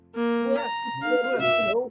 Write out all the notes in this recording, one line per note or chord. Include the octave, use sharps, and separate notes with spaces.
A#3
A#5
F5
E5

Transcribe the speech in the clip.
Não é assim, não é assim, não,